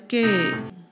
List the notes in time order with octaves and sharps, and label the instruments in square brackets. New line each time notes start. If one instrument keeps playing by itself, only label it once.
[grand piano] C3 [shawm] D#4
[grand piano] A2